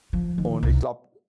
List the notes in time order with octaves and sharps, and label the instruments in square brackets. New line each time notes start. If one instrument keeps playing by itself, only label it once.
[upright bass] F3
D#3
C2